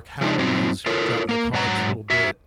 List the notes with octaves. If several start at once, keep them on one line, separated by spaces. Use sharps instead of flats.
F3 G#3 A3 D4 D#4
G2 F#3 C4 D#4 F4
E4 F4 A4 A#4 C#5
A#3 A#4
G#2 F#3 F#4 F#5 A#5
F#4 E5